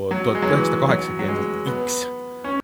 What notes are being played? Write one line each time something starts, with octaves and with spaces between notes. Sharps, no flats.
F#3
G#3
F#3
E3
F#3
F#3
G#3
B3
C#4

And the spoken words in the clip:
tuhat üheksasada kaheksakümmend X,